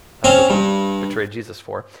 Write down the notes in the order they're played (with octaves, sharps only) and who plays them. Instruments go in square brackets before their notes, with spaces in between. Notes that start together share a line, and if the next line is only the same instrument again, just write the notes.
[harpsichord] C4 C#4 F5
G2